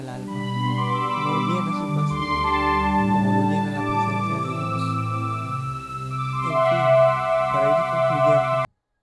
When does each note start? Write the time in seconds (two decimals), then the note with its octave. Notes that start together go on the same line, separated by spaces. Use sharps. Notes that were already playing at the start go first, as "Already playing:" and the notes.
Already playing: D4
0.10 G3
0.27 B5
0.33 B2
0.44 B5
0.55 B3
0.60 C6
0.77 B2 D6
0.94 E6
1.00 G3
1.11 D6
1.22 G3
1.27 D6
1.44 D4
1.66 D4
1.88 D3
2.10 D2 C6
2.33 G3
2.44 A5
2.55 G3
2.77 D4
3.00 A2
3.22 G3
3.44 D4 A5
3.66 G3
3.77 D6
3.89 A2
4.11 E3 D6
4.33 C4
4.44 E6
4.55 E3
4.78 C4
4.99 A2
5.21 C4
5.44 C3
5.66 C2
5.88 C2
6.10 C2 D6
6.33 C2 C6
6.50 E5
6.55 F#5